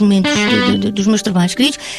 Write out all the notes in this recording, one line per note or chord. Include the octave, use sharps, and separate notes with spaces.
D4
G#3
B3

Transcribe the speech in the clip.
momentos de, de, dos meus trabalhos escritos,